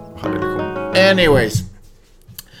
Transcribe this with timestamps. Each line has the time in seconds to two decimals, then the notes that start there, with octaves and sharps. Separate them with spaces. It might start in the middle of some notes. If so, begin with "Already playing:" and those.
Already playing: A2 E3 G#3
0.24 G#2 D#3 F#3
0.42 F#4
0.59 D#4
0.76 C#4
0.93 A2 F#3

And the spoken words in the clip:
hade lektion. Anyways.